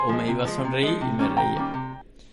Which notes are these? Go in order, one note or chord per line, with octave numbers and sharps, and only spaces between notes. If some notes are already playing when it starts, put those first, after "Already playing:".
Already playing: G#5 C6
F3 G#3
C3
F3 G#3
C3
F3 G#3
C3
D#3 G3 A#3 C#4
C3 G5 A#5
D#3 G3 A#3 C#4
C3